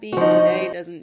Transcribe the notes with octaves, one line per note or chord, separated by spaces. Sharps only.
F3 D#4 F#4